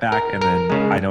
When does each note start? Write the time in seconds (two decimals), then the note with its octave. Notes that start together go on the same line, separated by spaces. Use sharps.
0.12 A#4
0.41 A#4
0.70 C#3 G#3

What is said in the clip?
back, and then I know